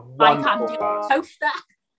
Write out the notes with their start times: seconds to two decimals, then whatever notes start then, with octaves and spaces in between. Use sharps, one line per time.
0.25 D#4 E5
0.44 D#4
0.62 D#4
0.80 G#3